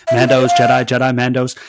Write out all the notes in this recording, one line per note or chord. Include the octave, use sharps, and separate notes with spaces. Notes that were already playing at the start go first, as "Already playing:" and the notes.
E5
F4
E5
C5
F5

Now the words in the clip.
Mandos jedi jedi mandos.